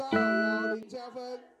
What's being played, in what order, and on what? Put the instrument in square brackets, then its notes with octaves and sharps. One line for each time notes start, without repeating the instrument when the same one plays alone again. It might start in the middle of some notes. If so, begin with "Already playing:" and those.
[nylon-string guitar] A3 [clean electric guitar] E4 E5 [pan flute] F#6